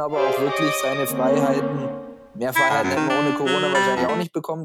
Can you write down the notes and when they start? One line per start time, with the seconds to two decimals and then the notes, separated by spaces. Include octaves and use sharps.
0.13 G4 G#4 C5 D5 E5 F5
0.48 C#5 D#5 D6 D#6
1.08 D3 A#3 C4 C#4
2.56 E4
2.70 A2
2.83 F#2
2.96 D#3
3.10 D4
3.46 F#3
3.74 G3
3.96 F2
4.08 A3